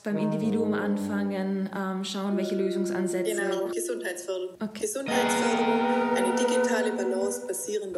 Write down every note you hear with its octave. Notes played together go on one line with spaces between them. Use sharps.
D#3
G#2
G2
F4 F#4 D#5
A#3 B3 G#4 A#4 B4 D#5 G5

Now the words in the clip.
beim Individuum anfangen, ähm, schauen, welche Lösungsansätze. Genau, Gesundheitsförderung. Okay. Gesundheitsförderung, eine digitale Balance basierend